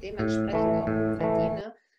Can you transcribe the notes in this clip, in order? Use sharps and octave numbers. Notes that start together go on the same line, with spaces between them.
A2
E3 A3
A2
E3 A3